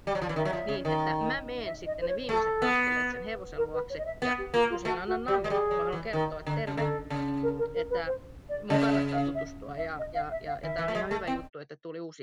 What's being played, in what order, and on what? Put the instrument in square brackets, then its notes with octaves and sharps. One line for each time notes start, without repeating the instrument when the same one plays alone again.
[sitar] G3
F#3
F3
E3
[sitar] D#3 [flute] E5
[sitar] F#3
F3
C#3
D#3
[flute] E5
D#5
C5
C#5
[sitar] A3 [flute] A4
[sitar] B3
[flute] A#4
B4
C#5
D#5
E5
[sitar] B3
[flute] G4
[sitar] A#3 [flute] F4
[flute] F4
[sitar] A3 [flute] F#4
[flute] F#4
[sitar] G3 [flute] G4
[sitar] G#3
[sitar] G3 [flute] G#4
[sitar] F#3
E3
D#3
D3
C#3
[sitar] D3 [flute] A4
[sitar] C#3
[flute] A#4
A#4
A#4
B4
C5
D5
[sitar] C#3 [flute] D#5
[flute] F5
E5
F5
E5
E5
D#5
F5
E5
F5
[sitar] D#3 [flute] E5
[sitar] E3
A3
G#3
A3
C4